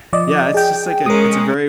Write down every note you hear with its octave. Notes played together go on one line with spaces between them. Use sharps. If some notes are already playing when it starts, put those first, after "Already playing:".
F3 D5 D#5
G#4 G5
G#3 C#4 A#4 D#6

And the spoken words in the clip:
yeah, it's just like a, it's a very